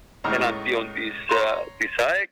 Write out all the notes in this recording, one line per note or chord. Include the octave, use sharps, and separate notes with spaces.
C#2 A2 D#4 A#5 E6 F6
C#5 A#5 C6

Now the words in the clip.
εναντίον της, ε, της ΑΕΚ.